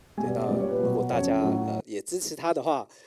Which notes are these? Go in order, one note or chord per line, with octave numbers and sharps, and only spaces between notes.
B2 G3 G#5
D5
D5
A#2 G3 D5
C#5
B4
B2 F#3
F2 C#3 F3 C#5
A2 F#3